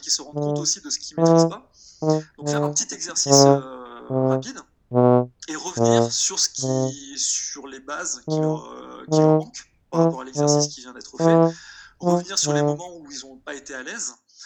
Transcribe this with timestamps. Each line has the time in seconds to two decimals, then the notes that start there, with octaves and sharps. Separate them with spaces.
0.35 D3
1.18 E3
2.02 D#3
2.43 D3
3.27 C#3
4.10 C3
4.93 B2
5.77 A#2
6.61 C3
8.28 D#3
9.11 D#3
9.95 E3
10.37 D3
11.20 E3
12.04 F3
12.45 D3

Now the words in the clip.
qu'ils se rendent compte aussi de ce qu'ils ne maîtrisent pas. Donc faire un petit exercice euh, rapide et revenir sur, ce qui, sur les bases qui leur, qui leur manquent par rapport à l'exercice qui vient d'être fait, revenir sur les moments où ils n'ont pas été à l'aise,